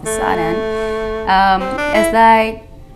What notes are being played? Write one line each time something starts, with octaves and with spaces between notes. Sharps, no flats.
A3
C4
D4
E4